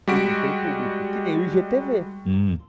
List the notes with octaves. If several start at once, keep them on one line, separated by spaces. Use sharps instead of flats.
G3 G#3 F#4 B6 D7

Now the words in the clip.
E não tem público, que nem o IGTV. Hum.